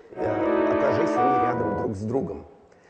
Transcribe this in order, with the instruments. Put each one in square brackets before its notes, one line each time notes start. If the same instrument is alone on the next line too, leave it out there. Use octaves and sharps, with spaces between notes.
[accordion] B2 F#3 [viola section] D#4 E4 F#4
[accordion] A3 D5
B3 F#5 D6
E2 G#2 B4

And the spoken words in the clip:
э, окажись они рядом друг с другом.